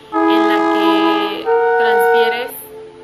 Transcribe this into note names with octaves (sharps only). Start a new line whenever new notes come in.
E4 G#4
A#4 F#5